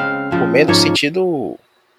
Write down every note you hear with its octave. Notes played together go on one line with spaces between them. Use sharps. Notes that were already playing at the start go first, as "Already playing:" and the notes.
Already playing: C#3 G#3 C4 F5
C#3 F3 C4
G#2 F3 A#3 C#5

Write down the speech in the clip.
Comer no sentido